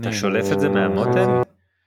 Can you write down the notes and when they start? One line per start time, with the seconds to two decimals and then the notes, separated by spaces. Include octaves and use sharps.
0.21 G2
1.00 B2